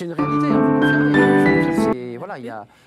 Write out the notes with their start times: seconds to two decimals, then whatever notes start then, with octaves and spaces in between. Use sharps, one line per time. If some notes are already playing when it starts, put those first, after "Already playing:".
0.19 D3 D6
0.50 A3 C4
0.82 D3 G6
1.14 G3 B3 D4 A6
1.46 E3 B6
1.78 A3